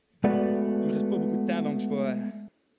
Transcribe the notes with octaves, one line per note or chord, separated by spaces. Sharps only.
G#3 A3 B3 F#4 B4 D5